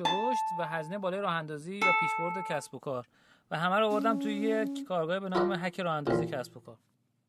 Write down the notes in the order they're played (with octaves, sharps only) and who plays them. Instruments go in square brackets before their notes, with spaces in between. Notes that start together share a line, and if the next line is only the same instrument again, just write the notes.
[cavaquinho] A5
A4
[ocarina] C#4
[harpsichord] F4 A4 B4 D5 D#5
A1 A#2